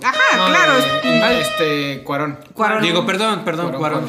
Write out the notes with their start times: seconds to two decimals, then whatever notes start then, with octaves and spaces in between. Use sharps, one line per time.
0.14 D#5
1.03 E5
1.32 D#5